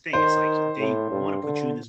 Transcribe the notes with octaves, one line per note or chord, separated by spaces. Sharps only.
D#3 C5
A2
G2
D3